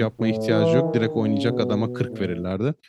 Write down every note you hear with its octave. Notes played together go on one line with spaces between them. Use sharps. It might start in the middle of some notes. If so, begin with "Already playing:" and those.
A2
E3
D#3
C#3
B2
B2
A2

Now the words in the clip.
yapmaya ihtiyacı yok. Direkt oynayacak adama 40 verirlerdi.